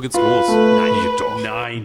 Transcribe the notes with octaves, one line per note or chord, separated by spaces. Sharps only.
F4 B4
A3